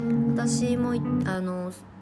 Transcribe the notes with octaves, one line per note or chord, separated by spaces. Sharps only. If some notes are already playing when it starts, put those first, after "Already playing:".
Already playing: D2 A#3
C#3
D2
F#2
D3
F#2 B3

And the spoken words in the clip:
私もあの